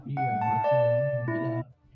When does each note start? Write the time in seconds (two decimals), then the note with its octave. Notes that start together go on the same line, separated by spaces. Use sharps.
0.17 F#5
0.41 A5
0.64 D5
0.80 D5
1.28 E4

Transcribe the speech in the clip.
gitu, Iya, para sulong ini. nih. Gila.